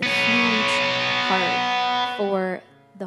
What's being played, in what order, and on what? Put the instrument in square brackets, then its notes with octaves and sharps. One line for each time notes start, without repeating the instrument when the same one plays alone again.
[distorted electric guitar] B3 C#5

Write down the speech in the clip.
a huge heart for the